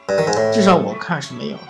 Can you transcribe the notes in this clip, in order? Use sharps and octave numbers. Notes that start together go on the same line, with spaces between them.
G2
D#3
G#2
A2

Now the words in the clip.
至少我看是没有。